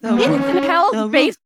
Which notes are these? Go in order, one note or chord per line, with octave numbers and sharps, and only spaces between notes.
A#3
B3
D#3
C#4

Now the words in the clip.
The It roof- is in hell's The basement.